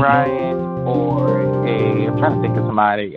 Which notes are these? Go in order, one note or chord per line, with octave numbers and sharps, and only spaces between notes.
C4 C5
C4 G4
F3 F4
G4
F3
C3
D4
C3
C5
G3 A#4
G4
C3
G4
D4 F4
A#2 G4
D4 G4
F4
A#2 G4
F3 G4
A#2
F4